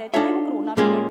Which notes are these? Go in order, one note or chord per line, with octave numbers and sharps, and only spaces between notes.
D4 D#4 F4 A4 C#5 E5
A#2 G3 G#3 A#3 C#4 G#4